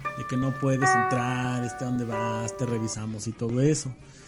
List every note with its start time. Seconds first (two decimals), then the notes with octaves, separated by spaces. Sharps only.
0.05 D5
0.82 F#4
2.12 G3